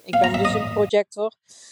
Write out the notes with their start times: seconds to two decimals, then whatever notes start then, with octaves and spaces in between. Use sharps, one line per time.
0.13 F5
0.24 A#5
0.34 E5
0.45 D#5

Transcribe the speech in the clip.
Ik ben dus een projector.